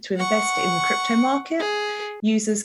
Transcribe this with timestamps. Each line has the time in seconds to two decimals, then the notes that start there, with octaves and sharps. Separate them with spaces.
0.17 F#5 C#6
1.59 G#4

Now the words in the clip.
to invest in the crypto market. Users